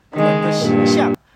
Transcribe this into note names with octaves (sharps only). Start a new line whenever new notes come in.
D#3 G#3
G2 A#2